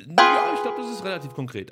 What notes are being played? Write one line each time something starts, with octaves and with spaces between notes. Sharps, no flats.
F4 G#4 B4 G5